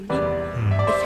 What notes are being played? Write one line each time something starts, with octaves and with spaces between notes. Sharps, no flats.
E2 C3 G3 B4 D5
E5
D5
C5 E5